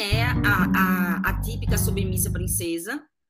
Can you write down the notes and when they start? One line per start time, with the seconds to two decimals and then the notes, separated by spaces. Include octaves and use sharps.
0.12 E2 A#2 D3
0.34 G#1 B2 A#3 D4
0.59 F#3 G3 C#4
1.27 G1
1.67 A1 D#2 G#2 F#3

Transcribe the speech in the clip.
é a, a, a típica submissa princesa,